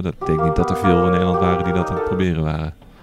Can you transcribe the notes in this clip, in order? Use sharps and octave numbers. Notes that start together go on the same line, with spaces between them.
G4
A#3
B3
A#3
C#5
G4
G4
A#4
D#4
A4